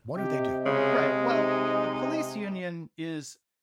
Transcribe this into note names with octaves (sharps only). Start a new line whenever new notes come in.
C3 G4 D#5
C#3 G#3
D#4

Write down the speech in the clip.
What do they do? Right. Well, a police union is,